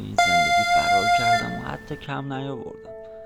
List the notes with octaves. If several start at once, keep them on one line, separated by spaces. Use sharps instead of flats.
F5